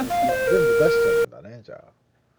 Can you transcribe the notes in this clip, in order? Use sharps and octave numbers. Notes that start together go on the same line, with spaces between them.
F5
C5
A#4